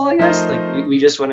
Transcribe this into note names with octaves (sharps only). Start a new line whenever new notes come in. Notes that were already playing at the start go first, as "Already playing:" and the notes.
F3 A3 D#4 A#4 C5 D#5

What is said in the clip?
I guess. Like we we just want